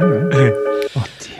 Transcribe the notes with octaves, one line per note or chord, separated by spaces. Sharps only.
D#4 G#4 C#5
D#4 G#4 C#5
D#4 G#4 C#5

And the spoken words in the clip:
Ay, ay, hostia.